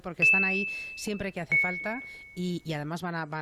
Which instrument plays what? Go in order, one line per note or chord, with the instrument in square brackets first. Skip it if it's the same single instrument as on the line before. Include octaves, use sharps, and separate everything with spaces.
[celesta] E7
C#7